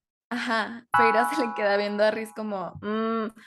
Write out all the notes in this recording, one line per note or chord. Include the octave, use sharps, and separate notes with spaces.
G#5 B5 C#6 E6 F#6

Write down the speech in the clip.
ajá, Feira se le queda viendo a Riz como, mm",